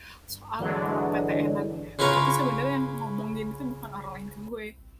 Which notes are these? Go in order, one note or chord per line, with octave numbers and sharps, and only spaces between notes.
D3 E3 F#3 G#3 D4
C#3 E4 F4 B4 A#5 C#6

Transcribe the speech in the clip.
soal perptn ya. Tapi sebenarnya yang ngomong gini tuh bukan orang lain ke gue.